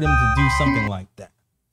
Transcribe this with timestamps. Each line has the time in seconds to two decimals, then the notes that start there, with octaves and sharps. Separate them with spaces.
0.05 C#2 G5 D#6
0.37 B5 C6
0.66 C#4 C7